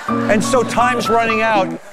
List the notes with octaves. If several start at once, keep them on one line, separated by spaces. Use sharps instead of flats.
A#2 A#3 C#4 D6
C#6
D6
E6
D6
E3 B3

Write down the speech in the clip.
And so time's running out,